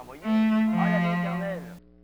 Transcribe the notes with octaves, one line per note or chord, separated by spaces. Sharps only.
A3
F3